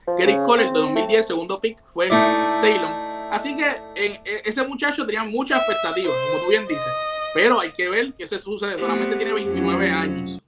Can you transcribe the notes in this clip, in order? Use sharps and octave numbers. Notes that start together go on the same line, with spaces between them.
F3
C#3
C4
A3
A3 D#4 E4 D5
E5
C5
D#5
A3 B3 C4 G4
F2 F#3 C#4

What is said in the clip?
Gary Cole. El de 2010, el segundo pick fue Taylor. Así que ese muchacho tenía muchas expectativas, como tú bien dices pero hay que ver qué se sucede. Solamente tiene 29 años.